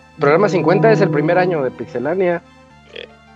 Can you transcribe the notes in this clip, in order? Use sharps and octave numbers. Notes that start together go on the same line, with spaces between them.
D#3 F3 B3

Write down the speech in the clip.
Programa 50 es el primer año de Pixelania